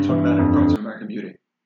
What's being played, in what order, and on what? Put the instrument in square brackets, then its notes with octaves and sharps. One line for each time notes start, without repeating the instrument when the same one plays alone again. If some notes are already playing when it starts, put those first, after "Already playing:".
Already playing: [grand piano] G2
E3
G2
F2
D3